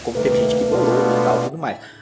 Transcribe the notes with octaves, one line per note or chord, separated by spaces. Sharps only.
C2 C3 D#3 A3 A#3 B4
B2 G#3 D4 F4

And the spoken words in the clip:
Como teve gente que bolou e tal, tudo mais.